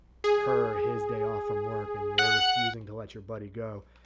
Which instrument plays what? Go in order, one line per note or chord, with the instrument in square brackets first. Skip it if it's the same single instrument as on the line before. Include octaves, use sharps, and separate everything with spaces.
[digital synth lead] G#4
[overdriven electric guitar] F#5